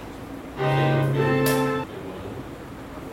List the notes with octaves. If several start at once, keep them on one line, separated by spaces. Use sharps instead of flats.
C#3 D#4 G4 B4 C5
C4 A4 A5